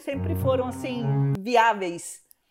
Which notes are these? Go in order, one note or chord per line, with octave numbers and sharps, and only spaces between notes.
F#2
C3
C#3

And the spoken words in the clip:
sempre foram assim viáveis